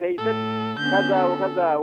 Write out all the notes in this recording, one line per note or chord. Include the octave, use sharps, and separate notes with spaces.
A2 A4
D3 B3 C#4 G6
A4